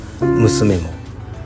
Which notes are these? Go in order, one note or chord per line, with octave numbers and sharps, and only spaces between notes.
C#3 F4
C#3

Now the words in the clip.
娘も。